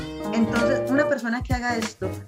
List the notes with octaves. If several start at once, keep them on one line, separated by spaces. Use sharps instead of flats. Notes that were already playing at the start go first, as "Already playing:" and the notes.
Already playing: D#3
G#3 D#4
A#2 D5
D5